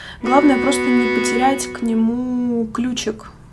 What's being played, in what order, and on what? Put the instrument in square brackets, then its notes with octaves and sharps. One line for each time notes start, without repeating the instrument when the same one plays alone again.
[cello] B3 F#4